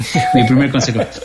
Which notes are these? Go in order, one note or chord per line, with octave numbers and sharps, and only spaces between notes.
F#5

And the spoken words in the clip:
mi, primer consejo.